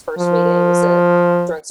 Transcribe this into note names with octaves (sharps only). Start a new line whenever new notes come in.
F3